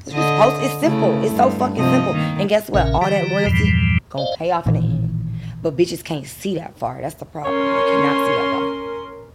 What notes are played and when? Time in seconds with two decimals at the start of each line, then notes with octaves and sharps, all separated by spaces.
0.12 D3 D#5
0.82 C#3 A3 E4
1.34 G2
1.77 C3 F3 D#5
2.12 D#3 A#3
2.74 A#1 A#2 C#3 C#4 A#4 E5
3.02 D3 E3 G4 A#5
3.47 E2 G2 A#2 E3 F3 G3
4.18 C5 D5 D#5 F5
4.66 A1 A#2 D#3 E3
7.45 C#4 A#4 C#5 C6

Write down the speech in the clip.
what you supposed. It's simple. It's so fucking simple. And guess what? All that loyalty gonna pay off in the end. But bitches can't see that far. That's the problem. They cannot see that far.